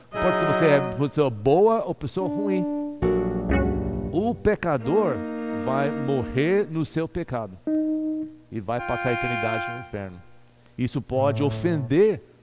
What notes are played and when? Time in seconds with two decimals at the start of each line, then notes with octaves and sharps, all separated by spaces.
0.15 F#3 D#4 E4 G#4 D#5
2.21 D4
3.02 A#1 F#3 G3 F#4 A4 A#4
3.49 C#2 G2 C#3 F#4 E5
4.81 A#3 D#4
7.67 D#4
8.80 F4 G5
11.13 A2